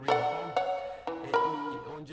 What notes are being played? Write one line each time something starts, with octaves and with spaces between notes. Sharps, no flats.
A4 D5 F#5
C#5 F#5
E3
A#4 B5